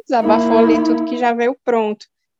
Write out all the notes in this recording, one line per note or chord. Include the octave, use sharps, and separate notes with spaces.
A#3 E4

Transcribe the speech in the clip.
Desabafou ali tudo que já veio pronto.